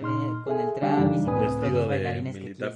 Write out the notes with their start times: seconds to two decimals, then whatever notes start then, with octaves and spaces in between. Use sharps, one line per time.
0.01 A#2 D#4 C6 F6
0.46 G#4 A4 E5 G#5
0.82 D3 G3 D4 G4 F5 G5
0.97 F#2 C#3 E3 G3 D4 D#4
1.26 C#2 A2 C4 B4 G#5 D#6
1.66 G2 C#3